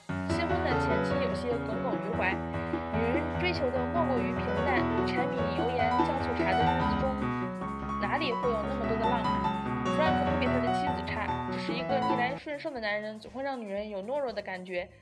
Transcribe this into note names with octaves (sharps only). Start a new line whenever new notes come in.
F#2
E2 E4
E2 F#4
C#3 A4
F#3 B4
E2 C#5
E2
C#3
F#3
E3
E2
E3
E2
E3
E2
E3
E2
E2
E2
B2
F#3
E2
B4
E2 C#5
F#4
B2 E4
A4
F#3 F#4
E3 B4
E2 C#5
E3 F#5
E2 F#5
B5
E3 A5
E2
E3 E5
F#5
E2
A5
C#2 B5
C#2
B2
F#3
C#2 C#6
C#2
C#6
B2
C#6
F#3
B5
C#2 C#6
C#2 C#5
B2 E5
F#3 A5
C#2 B5
C#2 A5
B2
F#3 C#5
E2 F#5
E2 C#5
B2 E5
E5
F#3 F#5
E2 A5
E2
B2 A5
F#3
E3
E5
A2 F#5
B5
E3 A5